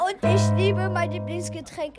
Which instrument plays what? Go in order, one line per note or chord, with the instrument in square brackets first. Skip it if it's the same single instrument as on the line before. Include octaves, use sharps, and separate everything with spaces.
[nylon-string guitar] G#2 B4 E5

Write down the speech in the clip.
Und ich liebe, mein Lieblingsgetränk